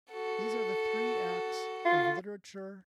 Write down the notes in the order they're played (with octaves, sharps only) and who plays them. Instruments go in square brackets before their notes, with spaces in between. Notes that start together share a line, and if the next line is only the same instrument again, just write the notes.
[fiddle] F#4 A4
[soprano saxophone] F4